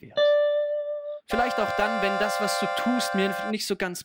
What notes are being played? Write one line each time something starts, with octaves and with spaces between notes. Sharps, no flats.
D5
C5 D5 F5 G5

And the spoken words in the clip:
wert. Vielleicht auch dann, wenn das, was du tust, mir nicht so ganz